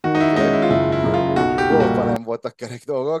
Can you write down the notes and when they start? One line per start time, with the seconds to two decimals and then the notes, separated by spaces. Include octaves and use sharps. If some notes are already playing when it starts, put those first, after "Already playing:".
0.04 D#3 F#4
0.15 D#4
0.20 E4
0.36 G#3 C#4 D#4
0.53 E4
0.62 F4
0.70 F#1 E4
0.92 E4
1.04 F#2 C#3
1.14 F4
1.36 B1 F#4
1.58 G4
1.70 A#2 G3 A#3
1.80 F#4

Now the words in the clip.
Oké. Okay. A golfban nem voltak kerek dolgok.